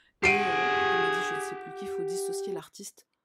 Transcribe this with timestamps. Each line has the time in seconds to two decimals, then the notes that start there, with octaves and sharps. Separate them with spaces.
0.24 G4 G#4 F#5 C7 D7 D#7